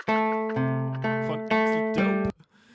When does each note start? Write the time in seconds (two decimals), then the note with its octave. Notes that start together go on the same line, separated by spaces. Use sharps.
0.09 A3
0.56 C3
1.04 A3
1.51 A3
1.98 G3